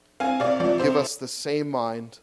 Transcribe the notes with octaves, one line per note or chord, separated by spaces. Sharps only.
C4 F5 G#5
C3 D5 F5
F3 D5
C3 C5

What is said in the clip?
Give us the same mind,